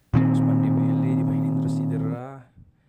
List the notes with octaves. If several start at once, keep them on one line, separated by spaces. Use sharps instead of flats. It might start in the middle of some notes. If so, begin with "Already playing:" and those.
A#2 D#3 C4